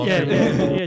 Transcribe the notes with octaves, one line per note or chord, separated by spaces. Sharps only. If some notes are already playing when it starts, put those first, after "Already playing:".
C#3
F3 A3 D4
D#2
D3 F3 G#3 C#4